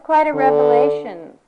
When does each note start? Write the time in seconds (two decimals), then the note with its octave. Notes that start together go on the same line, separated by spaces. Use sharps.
0.34 D3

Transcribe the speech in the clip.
quite a revelation